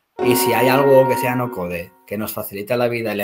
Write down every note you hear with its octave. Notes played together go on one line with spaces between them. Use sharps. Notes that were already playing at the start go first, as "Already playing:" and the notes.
C4 F#4 A#4